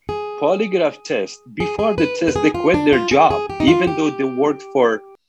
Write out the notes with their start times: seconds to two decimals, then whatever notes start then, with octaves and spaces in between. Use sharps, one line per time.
0.09 G#4
1.60 G#4
1.79 G#4
1.98 B4
2.28 B4
2.36 G#4
2.54 F4
2.74 D4
2.93 F4
3.11 G#4
3.30 G#4
3.50 G4
3.60 D#4
3.68 F4
3.87 G4